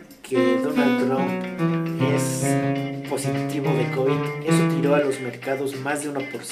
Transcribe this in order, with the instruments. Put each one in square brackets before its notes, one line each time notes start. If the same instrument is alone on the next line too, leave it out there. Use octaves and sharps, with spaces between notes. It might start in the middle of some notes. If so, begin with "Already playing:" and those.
[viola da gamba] C4
B3
F#3
E3
C3
C#3
C#3
D#3
D3
E3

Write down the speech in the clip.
que Donald Trump es positivo de COVID. Eso tiró a los mercados más de 1%